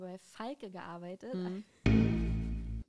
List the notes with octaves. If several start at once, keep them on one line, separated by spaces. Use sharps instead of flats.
A1